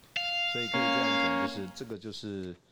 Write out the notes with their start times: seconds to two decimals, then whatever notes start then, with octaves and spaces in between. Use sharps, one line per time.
0.17 F5
0.74 A#3 C#4